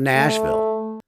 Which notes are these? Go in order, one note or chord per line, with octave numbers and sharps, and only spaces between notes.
A3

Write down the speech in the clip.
Nashville.